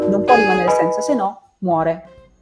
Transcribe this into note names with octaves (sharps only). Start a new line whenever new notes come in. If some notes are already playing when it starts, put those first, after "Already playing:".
Already playing: D#4 F#4 A#4 D5
G#4
B4 D#5 G#5 B5